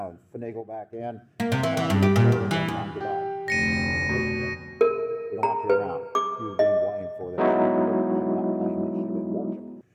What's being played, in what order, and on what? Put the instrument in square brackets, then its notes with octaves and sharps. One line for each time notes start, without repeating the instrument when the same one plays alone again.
[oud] A#3
C3
E3
E3
G2
G4
A#2
E2
E3
E2
[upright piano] G4
[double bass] F1 D2 [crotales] A#6 C#7 D#7
[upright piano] B2
[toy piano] A#4
A#5
B4
D6
D#5
[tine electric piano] F#3 G#3 B3 D#4 E4 F#4